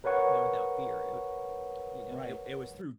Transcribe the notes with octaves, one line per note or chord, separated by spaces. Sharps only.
A#4 B4 C#5 F#5 C#6